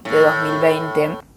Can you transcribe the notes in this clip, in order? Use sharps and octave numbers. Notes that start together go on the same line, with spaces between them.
A2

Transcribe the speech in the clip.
de 2020